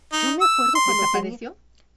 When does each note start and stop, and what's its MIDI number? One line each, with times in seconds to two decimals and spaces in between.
0.13 0.31 63
0.41 0.73 88
0.75 1.18 84